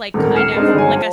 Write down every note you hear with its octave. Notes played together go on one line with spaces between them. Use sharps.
D#1 G#1 A#4
F6 C7 C#7 E7
G#3 C4 D4 D#4
G1 G#5